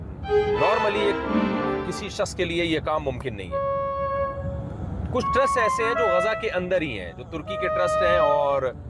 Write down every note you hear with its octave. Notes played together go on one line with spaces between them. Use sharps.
G#4 G5
A4 B4 D#5 A5
C4 E4 A#4
G3 A3 A#3 C4 D4 D#4
D3 G4
C#5
C#6
C6
C#4
E5
D#5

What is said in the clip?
نارملی ایک کسی شخص کے لیے یہ کام ممکن نہیں ہے۔ کچھ ٹرسٹ ایسے ہیں جو غزہ کے اندر ہی ہیں، جو ترکی کے ٹرسٹ ہیں اور